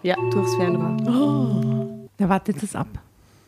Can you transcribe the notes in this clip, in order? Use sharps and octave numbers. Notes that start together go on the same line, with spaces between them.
A#2 F#4 A5
C#3 A3
C3 A3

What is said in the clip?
Ja, durchs Fernrohr. Er wartet es ab.